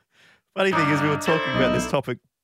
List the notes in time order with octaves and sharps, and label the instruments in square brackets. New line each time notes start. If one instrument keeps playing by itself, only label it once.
[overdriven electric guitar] G2 F#3 [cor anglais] A#3 [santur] D4 D#4
[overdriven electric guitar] E4 [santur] A4 C5
[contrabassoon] B1 [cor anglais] D#5